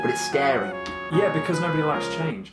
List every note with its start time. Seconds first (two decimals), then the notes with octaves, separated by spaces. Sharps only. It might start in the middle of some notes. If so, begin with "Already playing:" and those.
Already playing: D#3 F#3 A#3 F4 G#5
0.32 F#3 C#4 F4 G#4 F#5
0.73 C#5
1.12 B2 G#3 D#4 G#4 C#5
1.53 B4
1.92 C#3 F3 G#3 C#4 G#4 A#4